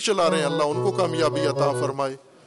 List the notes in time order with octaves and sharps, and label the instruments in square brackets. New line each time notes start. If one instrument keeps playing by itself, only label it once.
[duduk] F#3 [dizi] C#5
[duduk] E3
[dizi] B4
[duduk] B2 [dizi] A4
[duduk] B2 [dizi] A4
[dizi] B4
C#5
[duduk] C#3 [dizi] C#5
[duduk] B2 [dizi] B4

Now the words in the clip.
چلا رہے ہیں، اللہ ان کو کامیابی عطا فرمائے۔